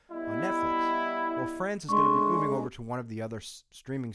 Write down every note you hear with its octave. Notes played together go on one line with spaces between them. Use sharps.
G3 B3 E4 D#5
C#3 G#3 A3 D4 C6 C#6